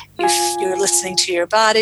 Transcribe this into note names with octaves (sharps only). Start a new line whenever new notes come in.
F4 G#5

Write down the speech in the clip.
You, you're listening to your body.